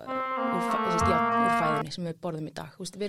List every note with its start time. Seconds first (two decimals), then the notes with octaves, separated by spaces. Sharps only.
0.07 C4
0.37 A#3
0.69 A3
0.99 A#3
1.31 A#3
1.62 A3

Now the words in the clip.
úr, fa- þú veist, já, úr fæðinni sem við borðum í dag, þú veist, við